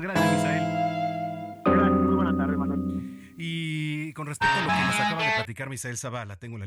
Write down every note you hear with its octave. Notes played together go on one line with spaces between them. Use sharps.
G#2 E3 E4 F5
F2 F#3 G3 C4 D4 D#6
C2 C#3 A#5 G6
F#2 A2 G#5 E6
G#3
A3 A5